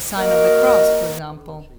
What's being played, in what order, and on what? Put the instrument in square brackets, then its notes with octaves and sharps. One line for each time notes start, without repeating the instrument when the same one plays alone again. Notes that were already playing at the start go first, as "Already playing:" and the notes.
[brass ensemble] A#3 F#4 A#4 D#5